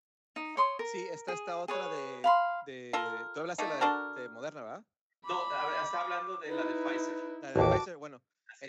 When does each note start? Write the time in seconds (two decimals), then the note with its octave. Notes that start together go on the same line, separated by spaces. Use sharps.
0.36 D#4
0.57 C#5 C6 D#6
0.79 A#4
1.28 G#4
1.68 G#4 B4 C#5
2.24 F5 B5 C6
2.93 F4 A4 A#4
3.58 A3 A#3 D#4
3.81 D4 F#4 A4 A#4
5.25 B5 D6
6.48 D#4 E4 B4
7.56 A1 D#2 F#4 A5 D6